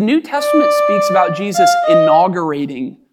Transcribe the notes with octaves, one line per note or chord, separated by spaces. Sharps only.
D5
F5
D#5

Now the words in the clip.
New Testament speaks about Jesus inaugurating